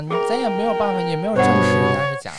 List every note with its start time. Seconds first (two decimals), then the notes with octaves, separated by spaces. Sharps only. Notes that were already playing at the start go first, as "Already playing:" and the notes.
0.10 G#4 A#4 E5 G5 B5
1.36 G2 B2 C5 C#5 F#5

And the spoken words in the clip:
你咱也没有办法，也没有证实人家是假的。